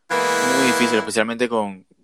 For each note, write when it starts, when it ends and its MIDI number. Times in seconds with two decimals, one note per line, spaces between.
0.11 1.05 52
0.11 1.05 56
0.11 1.05 58
0.11 1.05 59
0.11 1.05 64